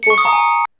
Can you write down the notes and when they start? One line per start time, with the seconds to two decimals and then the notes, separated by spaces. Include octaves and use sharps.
0.03 C#7
0.10 C#6
0.18 D#6
0.25 A#5
0.33 G#5